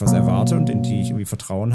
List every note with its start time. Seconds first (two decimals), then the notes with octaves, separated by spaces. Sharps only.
0.06 B2 F#3 A#3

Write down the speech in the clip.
was erwarte und denen die ich irgendwie Vertrauen